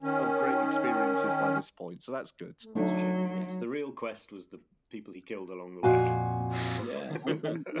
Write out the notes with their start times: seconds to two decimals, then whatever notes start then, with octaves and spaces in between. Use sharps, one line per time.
0.02 D#3 C#4
2.75 F#3 A3 D4 D#4
5.83 F2 A#2 F#4 F5 G#5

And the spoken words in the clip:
of great experiences by this point. So that's good. That's true. Yes, the real quest was the people he killed along the way. yeah.